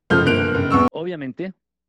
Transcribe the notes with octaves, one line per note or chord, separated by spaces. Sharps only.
F#1 F3 A3 F6 G6
G1 A#3 F#6 D7 F7
F#1
E2 B3 C#6 E6